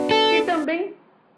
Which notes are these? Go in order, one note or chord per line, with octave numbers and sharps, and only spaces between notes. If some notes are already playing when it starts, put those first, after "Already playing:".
Already playing: B3 D4 F#4
A4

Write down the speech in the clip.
E também